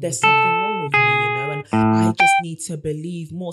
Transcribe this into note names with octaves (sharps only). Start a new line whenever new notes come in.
A4
G#4
A2
G5